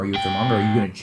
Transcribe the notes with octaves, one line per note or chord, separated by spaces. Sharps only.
G#2 G5